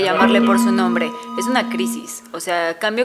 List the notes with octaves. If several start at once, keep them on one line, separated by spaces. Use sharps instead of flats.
A#3 B5 D#6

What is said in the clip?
Ya, llamarle por su nombre. Es una crisis. O sea, cambio